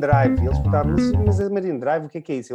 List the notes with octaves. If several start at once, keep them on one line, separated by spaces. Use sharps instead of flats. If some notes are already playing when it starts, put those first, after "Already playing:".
A#2
C4
E2
C#2
G2
D2
B3
F2
F#2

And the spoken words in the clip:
Drive. E eles perguntavam, mas, mas a Marine Drive, o que é que é isso?